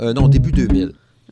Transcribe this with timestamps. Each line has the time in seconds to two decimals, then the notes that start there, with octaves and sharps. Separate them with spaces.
0.20 C#3
0.36 B2
0.53 F#3
0.70 C#4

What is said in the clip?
Euh, non, début 2000.